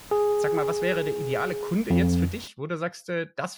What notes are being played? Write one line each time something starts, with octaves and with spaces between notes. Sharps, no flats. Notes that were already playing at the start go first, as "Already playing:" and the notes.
G#4
F2